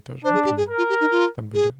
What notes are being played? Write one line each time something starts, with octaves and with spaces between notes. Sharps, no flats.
D4 C5
G#4
G4
G#4
A#4
F4
G4
D#4
F4
G#4